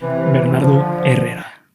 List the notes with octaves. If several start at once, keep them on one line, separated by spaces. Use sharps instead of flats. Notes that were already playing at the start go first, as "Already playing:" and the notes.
Already playing: C3 E3
D3 F3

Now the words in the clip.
Bernardo Herrera.